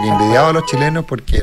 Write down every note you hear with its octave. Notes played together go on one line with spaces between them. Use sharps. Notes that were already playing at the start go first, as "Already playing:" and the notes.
Already playing: G#5 B5
D#4
G#4 B4
D#4 C#6
B5
G#4 B4
A5